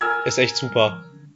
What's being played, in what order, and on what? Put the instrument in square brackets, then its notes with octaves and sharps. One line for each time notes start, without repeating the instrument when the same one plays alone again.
[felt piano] A#4 G#5 E6 F6 G#6